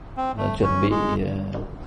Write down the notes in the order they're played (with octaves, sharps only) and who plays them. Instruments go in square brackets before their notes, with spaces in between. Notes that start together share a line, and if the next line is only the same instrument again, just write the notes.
[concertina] C4
A3
C#4
G#3